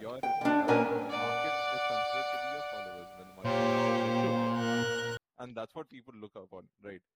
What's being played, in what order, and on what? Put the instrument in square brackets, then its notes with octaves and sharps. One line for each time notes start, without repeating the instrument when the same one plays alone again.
[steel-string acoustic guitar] G5
D3 D4
A#2 A#3 C#4 A#4 B4 G#5
[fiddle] D5 F#5
[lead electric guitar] A#2 [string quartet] G4 C#5 [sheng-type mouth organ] C5
[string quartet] A#4 F#6